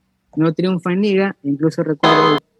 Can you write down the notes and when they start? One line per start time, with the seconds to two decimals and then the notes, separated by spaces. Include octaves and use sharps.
2.04 A3 B3 G#4 C6